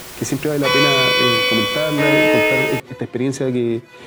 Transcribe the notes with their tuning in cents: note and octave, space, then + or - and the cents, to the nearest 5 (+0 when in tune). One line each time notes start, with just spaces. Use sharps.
B4 +25 C#6 +35
D#4 -5 A4 -20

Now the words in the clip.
que siempre vale la pena comentarla, contar esta experiencia que,